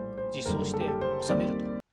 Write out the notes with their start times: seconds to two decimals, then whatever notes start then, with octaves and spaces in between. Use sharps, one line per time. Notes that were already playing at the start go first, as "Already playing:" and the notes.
Already playing: A#1 A2 G3 C5
0.18 C5
0.46 F#1 F#2 D3 G3 A#4
0.74 A4
0.81 G4
0.88 A4
1.01 C5
1.29 D#2 D#3 G3 C4 D5